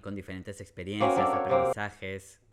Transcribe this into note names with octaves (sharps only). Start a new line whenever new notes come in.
A#3 C4 C#4 F#4
F#3 A#3 D4 A4
C#5
C3 A#3 C4